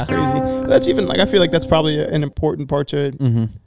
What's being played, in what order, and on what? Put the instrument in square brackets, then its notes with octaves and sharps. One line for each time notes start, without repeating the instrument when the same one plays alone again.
[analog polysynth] G2 [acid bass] C4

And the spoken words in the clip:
it's crazy. But that's even like I feel like that's probably an important part to Mm-hmm.